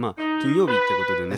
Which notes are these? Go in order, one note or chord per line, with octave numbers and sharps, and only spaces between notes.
D#4
B4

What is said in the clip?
まあ金曜日ってことでね。